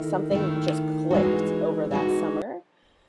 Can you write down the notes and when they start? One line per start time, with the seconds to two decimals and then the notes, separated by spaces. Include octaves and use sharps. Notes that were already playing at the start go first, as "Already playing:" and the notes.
Already playing: D#3 A3 E4
0.31 D#3 A3 E4
1.10 E3 G#3 D#4 F#4
1.91 E3 G#3 D#4 F#4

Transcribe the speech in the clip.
Something just clicked over that summer.